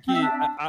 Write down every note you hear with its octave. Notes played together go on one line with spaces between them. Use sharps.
C4
E5
D4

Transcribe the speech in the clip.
que a,